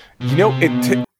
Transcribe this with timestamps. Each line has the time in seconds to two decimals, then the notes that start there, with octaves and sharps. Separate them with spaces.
0.21 B2
0.29 C3
0.63 B2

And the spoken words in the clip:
You know, it t-